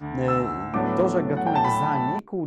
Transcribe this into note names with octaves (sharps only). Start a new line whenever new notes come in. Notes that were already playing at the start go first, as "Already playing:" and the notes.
Already playing: D2 D4
E6
A2 F#3 B3 D4 D6
F#5
G5
A5
B5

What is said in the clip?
y, to, że gatunek zanikł,